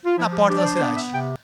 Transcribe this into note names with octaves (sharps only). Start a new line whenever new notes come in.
F4
F3 E4
G4
D4 G4
D5
C5
C5
B3 D5
E5
C3 G5